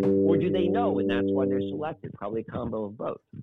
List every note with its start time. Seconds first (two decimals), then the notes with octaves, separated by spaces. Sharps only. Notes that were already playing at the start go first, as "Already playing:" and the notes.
Already playing: G2
0.41 G2